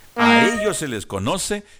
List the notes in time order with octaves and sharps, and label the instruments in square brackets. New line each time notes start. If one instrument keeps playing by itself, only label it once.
[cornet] A#3 [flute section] D#5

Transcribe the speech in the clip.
a ellos se les conoce